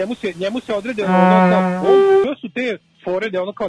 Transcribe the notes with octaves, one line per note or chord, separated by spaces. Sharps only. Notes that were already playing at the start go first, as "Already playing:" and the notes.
F#3
G4